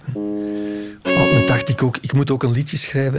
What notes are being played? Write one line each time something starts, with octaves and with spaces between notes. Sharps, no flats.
G#2
F#2 C#5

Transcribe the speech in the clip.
Op een bepaald moment dacht ik ook, ik moet ook een liedje schrijven.